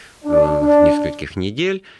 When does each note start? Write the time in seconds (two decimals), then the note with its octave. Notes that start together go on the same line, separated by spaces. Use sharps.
0.24 D4
0.60 D4